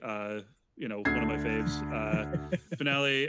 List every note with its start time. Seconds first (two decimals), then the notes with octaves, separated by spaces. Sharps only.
1.05 D2 D3 A3 G#6 C7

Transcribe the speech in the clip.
Uh, you know, one of my faves. Uh, finale.